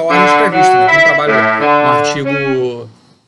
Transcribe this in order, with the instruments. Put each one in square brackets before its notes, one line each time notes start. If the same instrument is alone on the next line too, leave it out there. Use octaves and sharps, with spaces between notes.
[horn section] D3
F#3
E4
A2
D3
C#4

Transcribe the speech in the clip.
ordem escravista. Né? Tem um trabalho, um artigo